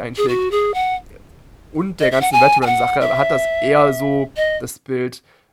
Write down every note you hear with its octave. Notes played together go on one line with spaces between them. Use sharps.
G#4
F#4
G#4
F#5
D#5
E5
F#5
G#5
G#5
F#5
E5
D#5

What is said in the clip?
einschlägt, und der ganzen Veteran-Sache hat das eher so das Bild,